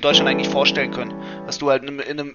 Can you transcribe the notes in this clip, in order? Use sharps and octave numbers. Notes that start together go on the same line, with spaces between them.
E3 G3 B3 C#4 A4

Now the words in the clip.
Deutschland eigentlich vorstellen können. Was du halt in einem,